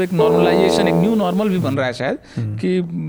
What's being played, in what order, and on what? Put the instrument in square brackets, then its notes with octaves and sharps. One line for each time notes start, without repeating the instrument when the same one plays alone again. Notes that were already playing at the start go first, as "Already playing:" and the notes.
[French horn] E2 [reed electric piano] A4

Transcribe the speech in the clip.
एक नॉर्मलाइजेशन एक न्यू नॉर्मल भी बन रहा है शायद हम्म। कि